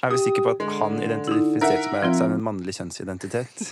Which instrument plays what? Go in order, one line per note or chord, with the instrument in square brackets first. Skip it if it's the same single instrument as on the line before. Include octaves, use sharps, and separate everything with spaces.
[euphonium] G4 [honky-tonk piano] D#6
[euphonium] D3 [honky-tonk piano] G#3
[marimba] D#4 E4
[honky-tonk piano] A#4 E5 F#5
[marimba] F3 C4 F4